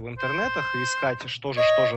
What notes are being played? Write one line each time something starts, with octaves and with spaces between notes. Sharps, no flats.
C5
C#5 D#5